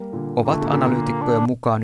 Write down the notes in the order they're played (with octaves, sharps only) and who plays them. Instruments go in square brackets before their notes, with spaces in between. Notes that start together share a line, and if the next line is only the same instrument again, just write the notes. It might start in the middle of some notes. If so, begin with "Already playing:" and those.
Already playing: [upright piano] G3 A#3
A#2 D3
[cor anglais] A#3
[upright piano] A#2 D3 [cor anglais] A3
[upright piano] A#2 D3
[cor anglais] A#3
[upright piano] A#2 D3
A#2 D3
[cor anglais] D4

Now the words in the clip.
ovat analyytikkojen mukaan